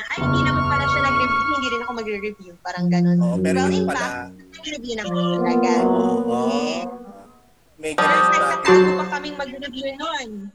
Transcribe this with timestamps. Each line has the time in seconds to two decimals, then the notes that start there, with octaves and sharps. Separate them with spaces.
0.17 F#1 E2 C#6 F6
2.77 F3
3.33 F#2
5.04 F3 F4 D5
5.38 A#3 B3
5.77 F#3
6.30 B3
7.98 F3 G3 D6 D#6 G6
8.65 F#3 F#4 C5 A5 C7